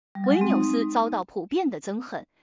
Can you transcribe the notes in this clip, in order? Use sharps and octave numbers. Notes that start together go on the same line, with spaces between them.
G3
F#3
G#3
C4
D#4